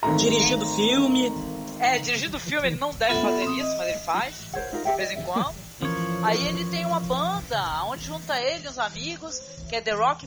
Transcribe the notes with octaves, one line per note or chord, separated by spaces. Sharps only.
G#1 D#3 A3 A#5
B3 F4 A4 E5 F#5
C4 D#6
D#5
A#4 C5 C#5 F#5
D#4 F4 A#4
G4 E5 G5
D5 D#5
E5
E3 F3 C#4 A#4 C#5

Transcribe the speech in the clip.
dirigindo filme. É, dirigindo filme, ele não deve fazer isso, mas ele faz, de vez em quando. Aí ele tem uma banda, onde junta ele e os amigos, que é The Rock